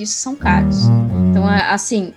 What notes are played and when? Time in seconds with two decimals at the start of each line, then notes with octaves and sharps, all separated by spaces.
0.42 D#2 G3
0.78 A#2
1.11 F#2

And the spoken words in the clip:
isso são caros. Então, assim,